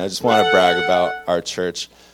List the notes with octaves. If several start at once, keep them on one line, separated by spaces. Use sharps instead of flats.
A4 F#5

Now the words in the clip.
I just want to brag about our church